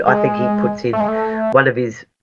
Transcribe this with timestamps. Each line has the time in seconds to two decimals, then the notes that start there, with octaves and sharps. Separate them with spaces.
0.08 G#3
0.93 A3
1.00 G#3
1.08 A3